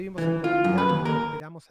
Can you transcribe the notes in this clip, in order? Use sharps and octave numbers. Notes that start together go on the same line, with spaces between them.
E3
F4
F#2
B4
D#2
A#4